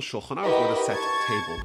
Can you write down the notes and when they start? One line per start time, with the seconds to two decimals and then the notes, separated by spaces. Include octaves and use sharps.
0.43 E4 F#4 G4 A#4 B4 D#5
0.91 A5 C#6 G#6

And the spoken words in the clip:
Shulchan Aruch, or the set table.